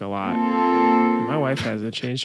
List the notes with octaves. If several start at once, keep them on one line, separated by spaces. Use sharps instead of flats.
A#3 C4 F4 A4